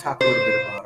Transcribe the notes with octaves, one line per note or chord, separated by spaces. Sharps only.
C5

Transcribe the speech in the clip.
talk a little bit about